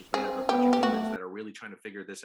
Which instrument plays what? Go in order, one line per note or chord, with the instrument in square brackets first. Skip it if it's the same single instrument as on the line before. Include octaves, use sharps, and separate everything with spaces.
[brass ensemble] C4 [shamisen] G#4
[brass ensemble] B3 [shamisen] G4
[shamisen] G4
[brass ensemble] A3 [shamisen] F#4